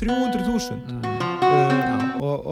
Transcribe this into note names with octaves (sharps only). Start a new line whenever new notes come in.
B3
F#4
F3
F#4
C4
C4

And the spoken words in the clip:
300.000 mm. uh, og,